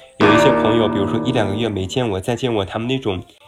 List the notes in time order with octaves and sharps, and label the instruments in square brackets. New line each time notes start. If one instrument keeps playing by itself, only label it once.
[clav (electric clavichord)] D#2 A#2 [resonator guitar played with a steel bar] D4 E4 A#4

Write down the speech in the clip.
有一些朋友，比如说一两个月没见我，再见我，他们那种